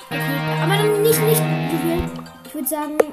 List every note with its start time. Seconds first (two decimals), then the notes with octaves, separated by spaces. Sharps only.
0.12 D#3 A#3
1.12 E2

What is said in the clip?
Okay, aber dann nicht, nicht Juwelen. Ich würde sagen